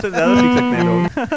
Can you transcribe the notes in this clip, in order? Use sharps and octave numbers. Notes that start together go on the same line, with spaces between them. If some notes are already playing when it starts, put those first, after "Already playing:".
B3
F3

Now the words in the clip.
سے زیادہ سیکھ سکتے ہیں لوگ۔